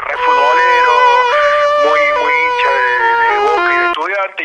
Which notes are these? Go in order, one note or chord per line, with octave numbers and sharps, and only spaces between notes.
B4
D5
B4
A#4
G#4
F4